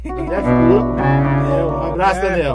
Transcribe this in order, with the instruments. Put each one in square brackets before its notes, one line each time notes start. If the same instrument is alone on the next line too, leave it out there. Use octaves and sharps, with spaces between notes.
[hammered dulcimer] F#4
E4
D4
[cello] B2 [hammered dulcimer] E4
[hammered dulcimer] F#4
E4
F#4
[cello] C#3 [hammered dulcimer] F#4
[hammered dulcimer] E4
D4
C#4
C#4
A#3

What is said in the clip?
Daniel é figura, pô. Daniel, um abraço, Daniel.